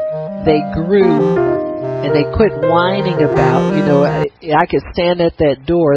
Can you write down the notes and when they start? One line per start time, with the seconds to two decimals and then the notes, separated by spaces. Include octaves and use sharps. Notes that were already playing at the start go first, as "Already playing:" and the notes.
Already playing: D#5
0.11 D#3
0.28 G3
0.46 F5
1.00 A#3 G4
1.19 F3 G4
1.36 C3 F4
1.46 D#4
1.55 F4
1.82 C3
2.09 A#4
2.38 D#3
2.50 C3
2.62 A#2 C5
2.80 C3
2.99 D#3
3.17 C3 A#4
3.30 F4
3.34 D#3 G4
3.52 F3
3.70 G3
3.88 F3
4.06 D#3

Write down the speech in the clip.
they grew and they quit whining about, you know, I, I could stand at that door.